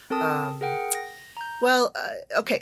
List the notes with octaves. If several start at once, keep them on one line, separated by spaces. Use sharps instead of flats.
C4 A4 A#4 A5 D#6
G#4 A#4 F#5 G5
A#6
A#5 G6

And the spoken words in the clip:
um, well, uh, okay.